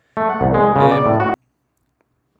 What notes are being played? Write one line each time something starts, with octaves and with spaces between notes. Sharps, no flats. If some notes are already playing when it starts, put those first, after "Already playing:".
A3
F#5
C2
G#3
C#3
D5
A2
F#4